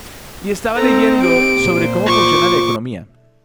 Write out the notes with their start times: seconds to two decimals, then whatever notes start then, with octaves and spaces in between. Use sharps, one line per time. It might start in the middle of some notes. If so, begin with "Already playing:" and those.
0.76 C4 D#4 A4 A#5
1.22 G4 D7
1.57 A#2 C5
2.06 F4 C#6 D6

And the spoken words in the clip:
Y estaba leyendo sobre cómo funciona la economía.